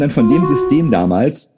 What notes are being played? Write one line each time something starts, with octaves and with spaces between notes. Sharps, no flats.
F4
F4
F#4